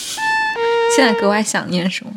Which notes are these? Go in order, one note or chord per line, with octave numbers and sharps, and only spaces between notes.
A5
A#4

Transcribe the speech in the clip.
现在格外想念是吗？